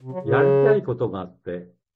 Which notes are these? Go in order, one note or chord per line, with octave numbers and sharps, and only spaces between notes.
C3
F#3
C#3